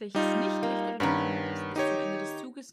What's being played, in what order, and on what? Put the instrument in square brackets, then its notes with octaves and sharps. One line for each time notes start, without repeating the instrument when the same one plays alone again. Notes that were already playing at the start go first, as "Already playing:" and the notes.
[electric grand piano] G3 D#4 F4
[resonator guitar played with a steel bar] A#3
[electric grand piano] G2 [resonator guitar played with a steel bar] D#3 B3 C#4
[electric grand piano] D#4 G4 C#5